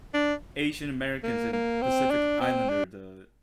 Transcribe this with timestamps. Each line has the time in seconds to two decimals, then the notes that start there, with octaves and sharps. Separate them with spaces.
0.14 D4
1.23 A#3
1.53 A#3
1.82 C4
2.10 D4
2.40 C4
2.69 D4